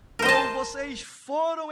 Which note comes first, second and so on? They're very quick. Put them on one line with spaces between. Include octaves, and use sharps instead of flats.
A#4 C5 D#5 A5